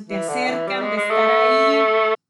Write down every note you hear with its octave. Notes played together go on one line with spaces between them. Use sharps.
E3
D3
E3
G3
G#3
G#3
A3